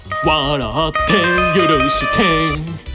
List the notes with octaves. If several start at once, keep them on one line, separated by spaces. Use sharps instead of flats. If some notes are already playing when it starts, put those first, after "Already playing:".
D#5
D#5
D5
C5
D#5
D#5
D#5
D5
D5